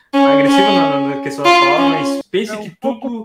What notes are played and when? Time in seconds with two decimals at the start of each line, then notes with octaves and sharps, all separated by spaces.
0.14 C#4
0.47 C#4
1.45 F4
1.78 C#4